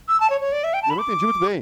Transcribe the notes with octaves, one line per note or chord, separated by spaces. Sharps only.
E6
A5
C#5
C#5
D5
E5
G5
A5
B5
D6